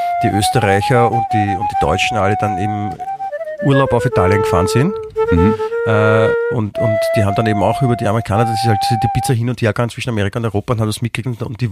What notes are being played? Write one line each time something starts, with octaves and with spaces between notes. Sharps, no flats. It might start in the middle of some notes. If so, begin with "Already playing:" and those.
Already playing: F5
G5
F#5
G5
G#5
G5
G#5
G5
G5
F#5
G5
G#5
G5
F#5
F#5
G5
G5
D5
E5
D#5
D5
C#5
C5
B4
A4
A4
A#4
A4
A4
A#4
E5
F5
G5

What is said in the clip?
die Österreicher und die, und die Deutschen alle dann eben Urlaub auf Italien gefahren sind. Mhm. Äh, und, und die haben dann eben auch über die Amerikaner, das ist halt die Pizza hin und her gegangen zwischen Amerika und Europa und haben das mitgekriegt und die